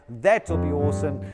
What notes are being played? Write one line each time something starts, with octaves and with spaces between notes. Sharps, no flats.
F2
G2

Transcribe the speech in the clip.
that will be awesome.